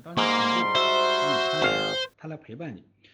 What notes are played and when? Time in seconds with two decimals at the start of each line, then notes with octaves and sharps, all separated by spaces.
0.18 G#2 G3 A#3 A#5 C6
0.75 F#4 C5 E5
1.62 G#1 C5 F5